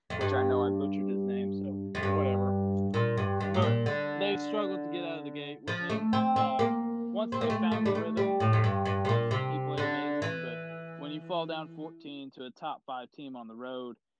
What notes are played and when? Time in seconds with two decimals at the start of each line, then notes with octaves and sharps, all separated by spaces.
0.10 F2
0.21 G2
1.95 F2
2.03 G2
2.94 A#2
3.17 G2
3.40 G2
3.54 A2
3.62 A#2
3.86 D3
5.68 F3
5.90 A3
6.13 C4
6.36 C4
6.59 A#3
7.32 C4
7.41 A#3
7.50 A3
7.72 A3
7.86 G3
7.95 A3
8.17 G3
8.40 A2
8.53 F2
8.64 G2
8.85 G2
9.05 C3
9.09 A#2
9.31 C3
9.78 D3
10.22 E3